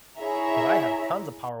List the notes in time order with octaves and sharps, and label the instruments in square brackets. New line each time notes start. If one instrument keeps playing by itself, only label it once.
[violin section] E4 G#4 C#5 E5 A#5